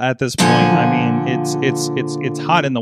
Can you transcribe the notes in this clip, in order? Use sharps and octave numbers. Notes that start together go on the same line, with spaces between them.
A#2 D3 F3 F#5 G#5